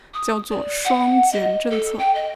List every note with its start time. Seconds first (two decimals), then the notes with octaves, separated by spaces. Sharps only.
0.14 D#6
0.51 D5
0.85 F#5
1.33 D#5
1.70 A4
1.99 G5
2.15 D#5